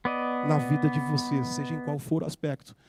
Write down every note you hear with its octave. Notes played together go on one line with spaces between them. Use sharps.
B3 D5 D#5